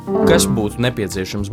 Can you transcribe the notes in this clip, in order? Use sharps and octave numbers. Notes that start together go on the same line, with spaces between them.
G3
A3
G2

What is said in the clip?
kas būtu nepieciešams?